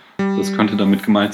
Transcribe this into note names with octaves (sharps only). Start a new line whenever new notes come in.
G3